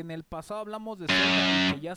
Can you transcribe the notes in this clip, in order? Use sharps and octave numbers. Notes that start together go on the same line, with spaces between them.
F#2